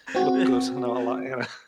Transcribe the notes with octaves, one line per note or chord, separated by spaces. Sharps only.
C4 F#4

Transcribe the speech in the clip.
Look good and all that. You know.